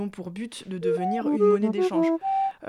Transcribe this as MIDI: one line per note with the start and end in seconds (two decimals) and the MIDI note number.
0.82 0.99 70
1.00 1.21 78
1.23 1.35 62
1.39 1.55 68
1.61 1.70 57
1.76 1.87 66
1.93 2.15 64
2.22 2.47 79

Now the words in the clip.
ont pour but de devenir une monnaie d'échange